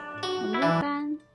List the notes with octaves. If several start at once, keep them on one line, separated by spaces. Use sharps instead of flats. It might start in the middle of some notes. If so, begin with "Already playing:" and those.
Already playing: D4
F#4
E4
E3 D4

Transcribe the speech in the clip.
我们一般